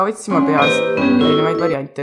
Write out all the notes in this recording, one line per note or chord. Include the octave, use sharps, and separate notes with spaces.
F#3 C#4 D4 C6
E3 A#3 E4 G4 C5 D#5
G2 B3 C#4 D4 G4
E4 F#4 A4 D#5
B4 E6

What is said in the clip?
otsima peas erinevaid variante,